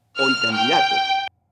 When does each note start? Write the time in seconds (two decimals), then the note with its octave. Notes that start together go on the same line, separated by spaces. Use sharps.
0.17 F6
0.54 G5